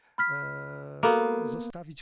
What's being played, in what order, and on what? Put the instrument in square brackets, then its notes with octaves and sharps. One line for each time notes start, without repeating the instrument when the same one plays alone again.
[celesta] B5 F6 B6
[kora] A#3 B3 [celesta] F#4 A4